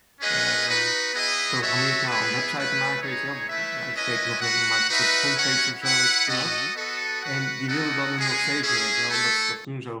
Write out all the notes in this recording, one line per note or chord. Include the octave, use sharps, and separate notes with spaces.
C#4 G#4 B4 D#5 F#5
D#4 F#4 B4
B3 E4 G#4 D#5
F#4 A4 C#5 E5
B3 E4 G#4 B4
A3 E4 B4
D#4 G#4 C#5
A3 E4 B4 E5
C#4 E4 B4 D#5
F#4 B4 F#5
D#4 F#4 B4 E5
C#4 F#4 C#5 F#5
E4 B4 F#5
F#4 A4 D#5
B3 F#4 A4 D#5
F#4 B4 F#5
D#4 A4 D#5 F#5
G#3 C#4 G#4
C#4 E4 G#4
A3 E4 A4